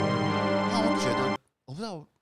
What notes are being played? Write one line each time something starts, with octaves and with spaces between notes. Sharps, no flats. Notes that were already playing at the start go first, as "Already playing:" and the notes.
Already playing: G#2 D#3 G3 C6
G#2 G3 D4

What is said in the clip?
嗯哼，他好像觉得我不知道